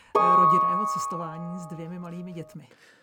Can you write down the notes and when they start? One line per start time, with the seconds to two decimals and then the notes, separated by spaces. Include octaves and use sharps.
0.15 D#5 G#5 C#6 D#6